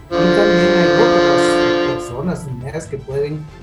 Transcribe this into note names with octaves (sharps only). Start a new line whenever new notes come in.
D3 F3